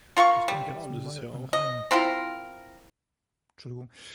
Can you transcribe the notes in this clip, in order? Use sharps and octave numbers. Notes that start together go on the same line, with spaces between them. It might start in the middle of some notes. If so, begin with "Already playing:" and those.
F4 A#4 C6 C#6
G3
D#5
C4 E4 F4 A#4